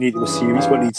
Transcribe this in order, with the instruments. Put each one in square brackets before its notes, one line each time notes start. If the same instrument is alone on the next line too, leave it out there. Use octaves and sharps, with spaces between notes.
[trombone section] G2 C#3 E3 [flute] D#6
[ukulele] D4 G4 C#5 [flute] F5